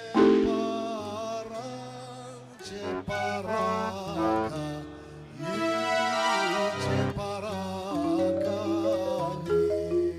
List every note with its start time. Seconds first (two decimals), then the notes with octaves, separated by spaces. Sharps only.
0.15 A3 C4 D#4 E4 G4 A4
2.79 F#2
3.10 F#5
3.46 A3
4.14 A2
5.35 E4 E5
5.67 E5 F#5 B5
6.01 G5 A#5 B5 D6 F6
6.34 D#5
6.71 G2 C3
7.91 D4
8.04 E4
8.19 C#5
8.37 D5
8.65 E4
8.84 C#5
9.06 C5
9.20 B5
9.50 G#4
9.70 D#5
9.91 F4